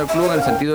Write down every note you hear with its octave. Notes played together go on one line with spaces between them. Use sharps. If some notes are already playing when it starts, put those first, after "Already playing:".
Already playing: G#5
E5
C#5
A#4
F5
G5